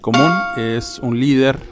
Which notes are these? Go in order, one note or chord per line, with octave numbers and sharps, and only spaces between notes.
F5 C#6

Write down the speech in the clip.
común es un líder